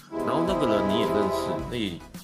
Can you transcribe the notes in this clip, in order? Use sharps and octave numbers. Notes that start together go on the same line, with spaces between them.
E2 C3 G#3 E4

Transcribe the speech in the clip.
然后那个人你也认识，那